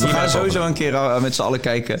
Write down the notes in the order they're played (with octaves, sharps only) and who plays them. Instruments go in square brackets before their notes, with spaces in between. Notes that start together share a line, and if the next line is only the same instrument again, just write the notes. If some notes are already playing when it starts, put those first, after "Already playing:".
Already playing: [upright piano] F2 C3 F3 [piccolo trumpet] E5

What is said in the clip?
We gaan sowieso een keer eh, met z'n allen kijken.